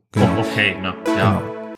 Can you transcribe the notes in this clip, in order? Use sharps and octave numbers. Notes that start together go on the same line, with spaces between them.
A3 C#4 E4
A3 E4 B4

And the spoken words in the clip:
Genau. Okay, ne? Ja. Genau.